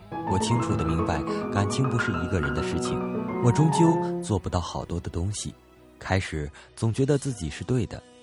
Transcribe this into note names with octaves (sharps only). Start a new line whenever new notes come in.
E3 G#5
A2 A5
A3 A#5
C6
E3 E6
A2 E6
E6
E3 D#6
A3 C#6
E3
G#3 C#6
B2 D6
G#3 C#6
B2 D6
G#3 D#6
B2 F6
B2 E6
B2
B2 F6
F#3 E6
B2
F#3 D#6
B2 D6
A3
F#3 C6
F#3 A#5
C#3 G#5
A#5
G#3 A5
F3 A5